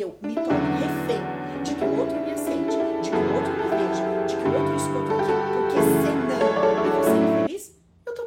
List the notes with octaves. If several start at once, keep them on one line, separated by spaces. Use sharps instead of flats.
D4
E4
E2 D3 F#3 C#4 D4 F#4
C#4
D4
C#3 G3 C#4 E4
D4
D4
C#4 E4
A4
E4 G4
F#2 C#3 E3 B3 F#4 A4
G4
A4
E4 G4
G2 D3 G3
A4
G4
F#4 A4
F#2 C#3 E3 A3 C#4
A4 C#5
D5
A4 C#5
E4
D4 F#4
A2 F#3 A3 C#4 E4
D4